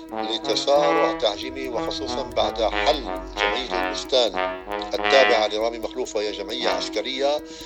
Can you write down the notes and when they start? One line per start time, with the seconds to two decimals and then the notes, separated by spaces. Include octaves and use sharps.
0.12 A2
0.44 C#3
0.77 E3
1.74 E3
2.07 B2
2.40 A2
2.72 G#2
3.04 F#2
3.37 G#2
3.69 F#2
4.34 F#2
4.67 G#2
4.99 G#2
6.62 F#2